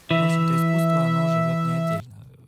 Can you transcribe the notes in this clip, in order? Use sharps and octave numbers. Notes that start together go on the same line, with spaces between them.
E3 E5